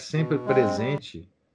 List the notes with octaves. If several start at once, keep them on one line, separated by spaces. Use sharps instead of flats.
B2
G#3 C4
G3